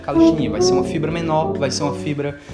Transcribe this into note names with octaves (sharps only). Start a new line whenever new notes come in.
D#2 D#3 A3 E4
C2 C3 F#3 A3 F#4
F#2 F#3 A3
G2 F#3 A3 G4
G2 F#3 B4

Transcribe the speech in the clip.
calistenia. Vai ser uma fibra menor, vai ser uma fibra